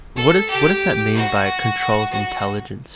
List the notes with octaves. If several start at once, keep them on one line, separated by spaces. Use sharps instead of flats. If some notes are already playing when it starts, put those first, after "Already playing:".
A4
G4
F#4
F#4